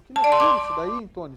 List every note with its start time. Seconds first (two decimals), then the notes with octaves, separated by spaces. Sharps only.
0.16 A5
0.24 D5
0.32 C6
0.40 D6